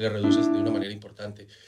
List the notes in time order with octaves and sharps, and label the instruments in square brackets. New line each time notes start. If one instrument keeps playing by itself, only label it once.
[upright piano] D4 E4